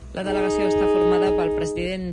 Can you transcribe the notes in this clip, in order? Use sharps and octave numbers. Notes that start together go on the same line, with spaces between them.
D#4 G#4